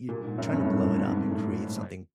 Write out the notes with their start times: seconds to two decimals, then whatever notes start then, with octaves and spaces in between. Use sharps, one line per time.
0.09 A#2
0.23 G#2
0.38 F#2
0.53 G2
0.65 A2
0.76 A2
0.87 G#2
0.98 G2
1.08 G#2
1.31 A2